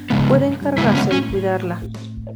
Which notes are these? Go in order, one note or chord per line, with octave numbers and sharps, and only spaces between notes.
C#3 G#3 B3
C#3 G#3 B3 E4
C#4
C#4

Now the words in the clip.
puede encargarse de cuidarla.